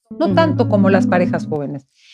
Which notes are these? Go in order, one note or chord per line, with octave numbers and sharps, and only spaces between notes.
A3
A2 C#4
A2
C#4
G#3
B3
G#3
A3 B3
B2